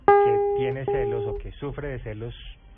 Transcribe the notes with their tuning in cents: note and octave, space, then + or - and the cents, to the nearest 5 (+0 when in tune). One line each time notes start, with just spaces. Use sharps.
G#4 -45
G#4 -45